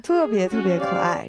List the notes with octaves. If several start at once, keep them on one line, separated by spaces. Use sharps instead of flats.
G#4
C#4 F#4
G4 C5 D5 F5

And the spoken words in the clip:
特别特别可爱。